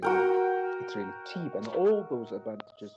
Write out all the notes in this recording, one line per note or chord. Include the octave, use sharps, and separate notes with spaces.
F#4 A#4 G5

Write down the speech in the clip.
um, it's really cheap. And all those advantages